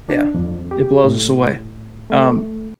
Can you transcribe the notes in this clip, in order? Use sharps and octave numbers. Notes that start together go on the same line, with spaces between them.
D4
F2
G4
A2
A3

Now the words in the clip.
Yeah. It blows us away. Um,